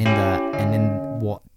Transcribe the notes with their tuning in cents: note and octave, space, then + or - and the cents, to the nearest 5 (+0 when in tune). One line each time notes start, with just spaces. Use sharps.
C#4 +0 E4 +35 G4 +0
D3 -10 C#4 +0 D#5 +40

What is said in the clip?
mm. in the and in what